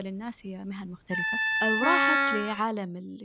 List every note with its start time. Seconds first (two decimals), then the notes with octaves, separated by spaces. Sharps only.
1.14 A5
1.82 C#4